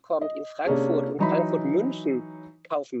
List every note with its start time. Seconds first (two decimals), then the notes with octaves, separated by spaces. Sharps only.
0.21 D#5
0.65 C3 A#3 C#4 D4 G#4
1.19 E3 F#3 D#4 E5 B5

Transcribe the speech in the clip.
kommt, in Frankfurt und Frankfurt-München kaufen